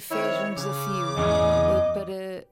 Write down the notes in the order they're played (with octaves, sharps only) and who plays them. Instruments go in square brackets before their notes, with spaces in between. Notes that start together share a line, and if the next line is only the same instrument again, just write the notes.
[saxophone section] D#3 C4 E4 [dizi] C#5
[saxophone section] C#3 [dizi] D6
[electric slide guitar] E2 [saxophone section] C#3 C#4 G#4 [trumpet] D#5